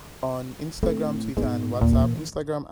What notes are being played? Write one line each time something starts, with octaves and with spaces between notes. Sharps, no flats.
A2 C4
G#2 B3
D#2 A#2
E3